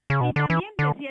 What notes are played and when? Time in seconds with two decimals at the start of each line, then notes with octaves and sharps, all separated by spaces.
0.10 C#3
0.21 B2
0.36 D3
0.50 E3
0.79 D3